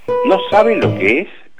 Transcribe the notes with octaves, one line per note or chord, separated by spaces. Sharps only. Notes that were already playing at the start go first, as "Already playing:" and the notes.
B4
D5
G#2 E3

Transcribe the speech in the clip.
no saben lo que es